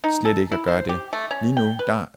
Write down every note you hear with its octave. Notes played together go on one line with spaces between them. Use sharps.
D#4
A4
E4
C5
G4
A3
C#4
G5
B4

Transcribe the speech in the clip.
slet ikke at gøre det. Lige nu, der